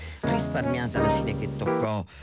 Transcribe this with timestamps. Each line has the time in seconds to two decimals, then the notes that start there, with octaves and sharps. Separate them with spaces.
0.24 E2 C#3 G#3 A#3
0.60 C#4
0.95 C#2 C#3 G3 A#3 D#4
1.66 E3 A#3 E4 G4